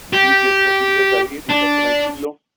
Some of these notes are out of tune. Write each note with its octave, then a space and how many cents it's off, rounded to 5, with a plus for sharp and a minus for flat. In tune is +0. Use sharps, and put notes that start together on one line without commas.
G4 -10
D4 -10